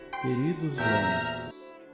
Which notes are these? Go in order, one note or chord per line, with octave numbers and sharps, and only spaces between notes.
G5 C6
E2 A#2 G4 E5 A#5 F6 G6